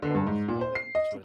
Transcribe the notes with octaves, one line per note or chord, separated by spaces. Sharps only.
D3
G2
G#2
A#2
C5
C7
D#5